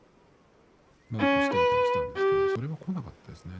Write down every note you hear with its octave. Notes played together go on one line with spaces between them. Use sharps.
C#4
B4
G4